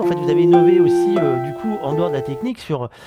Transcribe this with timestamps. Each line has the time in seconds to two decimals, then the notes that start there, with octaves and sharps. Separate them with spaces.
0.02 F3
0.53 G5
1.16 E5
1.91 A4